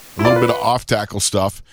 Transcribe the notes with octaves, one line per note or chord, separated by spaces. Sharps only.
E4
D5
F4
B4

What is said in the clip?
little bit of off tackle stuff.